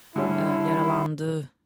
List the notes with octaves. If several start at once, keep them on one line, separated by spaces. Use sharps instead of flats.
D3 G3 C#4 E4